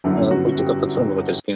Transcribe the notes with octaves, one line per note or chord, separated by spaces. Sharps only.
G1 F#2 D3 F#3 E4
F#4
G4